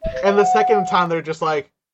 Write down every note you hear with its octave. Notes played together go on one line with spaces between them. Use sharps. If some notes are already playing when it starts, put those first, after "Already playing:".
E5
C5
F5
F#5